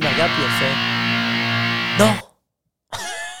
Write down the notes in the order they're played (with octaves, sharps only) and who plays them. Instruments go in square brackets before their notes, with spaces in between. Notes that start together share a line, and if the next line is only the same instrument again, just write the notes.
[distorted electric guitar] A#2 F3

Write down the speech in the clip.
me regarde, puis elle fait, non.